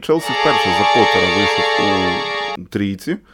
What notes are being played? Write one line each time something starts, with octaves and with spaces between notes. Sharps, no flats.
G#4 A4 D5 F5 A#5 C#6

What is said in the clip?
Челсі вперше за Потера вийшов у трійці.